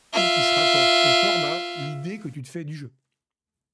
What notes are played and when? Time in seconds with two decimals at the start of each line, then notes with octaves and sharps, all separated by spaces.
0.13 F4 E5